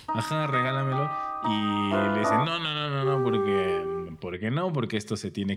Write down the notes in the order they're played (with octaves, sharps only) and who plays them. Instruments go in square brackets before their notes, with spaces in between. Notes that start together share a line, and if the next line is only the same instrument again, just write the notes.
[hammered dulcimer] D#4
D#5
G4
D#4
E3 F4 B4 C5
A3 C#4 D4 D#5
[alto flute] G4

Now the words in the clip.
Ajá, regálamelo. Y le dicen, no, no, no, no, no, porque, porque no, porque esto se tiene